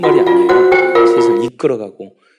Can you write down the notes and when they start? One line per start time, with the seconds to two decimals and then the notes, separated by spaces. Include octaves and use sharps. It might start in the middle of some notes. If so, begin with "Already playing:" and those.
0.03 F4 F#4 F#5
0.27 F4 F5
0.49 F#4 C5 F#5
0.72 G4 C5 G5
0.95 F4 A#4 F5
1.18 F4